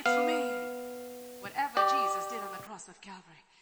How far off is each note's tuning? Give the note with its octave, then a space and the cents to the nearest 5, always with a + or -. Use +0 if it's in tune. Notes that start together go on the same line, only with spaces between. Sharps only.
B3 +0 F5 +0
G4 -10 D5 +30